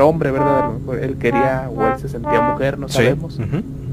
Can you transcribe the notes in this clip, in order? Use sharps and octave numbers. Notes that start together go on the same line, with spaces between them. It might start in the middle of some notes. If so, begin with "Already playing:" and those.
D4
C#4
C4
D4